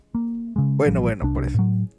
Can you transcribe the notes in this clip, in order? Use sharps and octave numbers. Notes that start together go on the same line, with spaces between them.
A#3
C#3 G#3
A1 F3 G3
C2 D4
A2 F#3